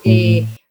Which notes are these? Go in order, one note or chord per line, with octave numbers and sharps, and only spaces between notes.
A2